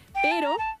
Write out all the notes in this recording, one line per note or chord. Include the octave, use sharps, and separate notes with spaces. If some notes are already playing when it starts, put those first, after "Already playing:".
G5
A5
A#5
A5